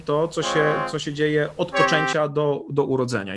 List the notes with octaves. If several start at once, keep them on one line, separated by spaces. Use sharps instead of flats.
G#3 C4 F4 C#5
C4 G4 C#5